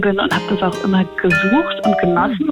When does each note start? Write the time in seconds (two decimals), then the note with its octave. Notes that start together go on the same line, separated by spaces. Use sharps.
0.31 F3 G#3 D#4
0.72 D#4 G4
1.30 G3 D#5 F6 A6 D#7
1.83 D5 E5 F#5